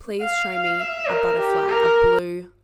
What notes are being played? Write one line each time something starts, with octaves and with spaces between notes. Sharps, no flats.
F5
F5
E5
A#4
G4
A#4